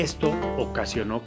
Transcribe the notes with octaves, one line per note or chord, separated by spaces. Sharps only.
A3
F3
G3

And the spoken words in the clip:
esto ocasionó